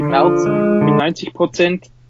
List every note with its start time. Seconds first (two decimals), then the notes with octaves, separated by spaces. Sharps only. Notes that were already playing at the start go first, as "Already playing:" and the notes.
Already playing: D3
0.10 F3
0.46 G#3
0.81 D3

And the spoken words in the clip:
im März mit 90 Prozent.